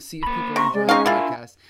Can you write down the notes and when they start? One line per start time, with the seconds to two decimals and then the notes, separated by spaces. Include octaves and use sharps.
0.24 A#3 B5
0.56 C3 A#5 C6 C#6
0.74 G#3 D5
0.89 C4 C#4 D#4 F5 A#5 C#6
1.06 D4 E4 F4 A#4 E5 G#5